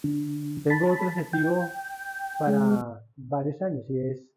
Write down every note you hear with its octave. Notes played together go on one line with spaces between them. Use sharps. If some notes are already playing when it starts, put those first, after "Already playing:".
D3
A5 B5
G5
G#3